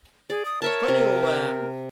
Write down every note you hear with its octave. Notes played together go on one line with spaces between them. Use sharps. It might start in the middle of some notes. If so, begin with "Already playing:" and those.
G#4 D5
D#6
A#4 C#5 E5 A5
C3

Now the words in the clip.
Så kan du jo eh,